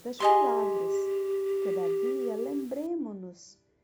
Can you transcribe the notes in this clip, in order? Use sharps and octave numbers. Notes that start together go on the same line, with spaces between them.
G4 G#4 D#5 C6